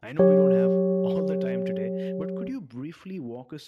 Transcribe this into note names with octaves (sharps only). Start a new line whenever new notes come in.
F#3 G4 C#5